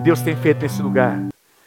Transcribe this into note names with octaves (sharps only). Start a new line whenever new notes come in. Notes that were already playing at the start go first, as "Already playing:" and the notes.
Already playing: B2
D3
C3
A2
G2